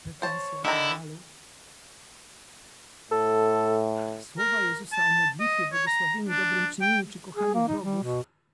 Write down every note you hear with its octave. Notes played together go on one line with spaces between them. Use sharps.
C5 C#5 A5
D3 D#3 D#4 E4 A#5
A2 A4
A#4
A5
D#5
C#5
A#5
D4
G5
G#4
A#3
D#4
G3
B2